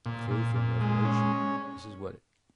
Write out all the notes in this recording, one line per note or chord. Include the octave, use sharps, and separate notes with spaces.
A#2
A#2
A#2
G#3
C#4